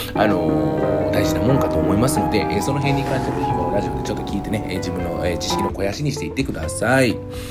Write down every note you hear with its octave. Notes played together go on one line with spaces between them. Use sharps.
D#3 D#5 G5
D#3
G2 C5 D#5
D#3 C5 D#5
F2 D#5 G5
D#3
F2 F5 G#5
F2
G5 B5
C2 F5 G#5
B2
G#5
B2 G5 B5
C2
D2
D3
D2
D3
F3 G5 B5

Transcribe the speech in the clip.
あのー、大事なもんかと思いますので、えその辺に関してはぜひこのラジオでちょっと聞いてね、え自分の、え知識の肥やしにしていってください。